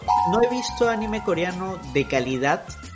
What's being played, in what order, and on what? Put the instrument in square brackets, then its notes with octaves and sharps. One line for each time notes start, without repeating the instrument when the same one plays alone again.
[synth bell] F#5 G#5 A#5 B5